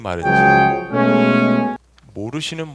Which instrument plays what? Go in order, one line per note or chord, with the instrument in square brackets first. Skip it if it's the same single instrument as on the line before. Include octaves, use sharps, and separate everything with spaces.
[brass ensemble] C#2 F3 F#3 G#4 C#5 G5
B2 G#3 A3 C#4